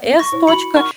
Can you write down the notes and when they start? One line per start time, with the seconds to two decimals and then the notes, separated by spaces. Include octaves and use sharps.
0.19 C#6 A#6
0.32 E4 C5 C#5
0.47 F4 F#4 B5 C#6 C#7
0.74 D#4 A#4 F#5 C#6 F6